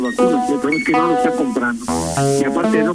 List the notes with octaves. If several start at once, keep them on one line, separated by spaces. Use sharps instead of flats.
A#6
B3
C#7
B3
E2
C#3
A3